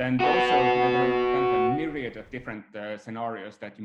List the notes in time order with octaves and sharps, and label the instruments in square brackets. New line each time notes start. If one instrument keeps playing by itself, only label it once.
[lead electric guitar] F#4 B4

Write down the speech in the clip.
And also, uh, there are kind of a myriad of different uh, scenarios that you